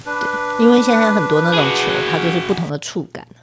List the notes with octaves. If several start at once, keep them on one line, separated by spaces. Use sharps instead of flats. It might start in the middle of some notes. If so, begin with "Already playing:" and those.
D4 B4
F#4 G#4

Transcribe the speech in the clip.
对，因为现在很多那种球，它就是不同的触感。